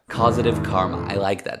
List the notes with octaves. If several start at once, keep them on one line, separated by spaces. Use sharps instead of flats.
E2 G#2 B2 D#3 E3
F2 A2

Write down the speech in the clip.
Causative karma. I like that.